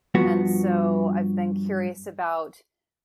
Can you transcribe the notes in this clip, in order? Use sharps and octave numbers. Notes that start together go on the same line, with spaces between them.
G2 F3 B3 F#4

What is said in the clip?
and so i've been curious about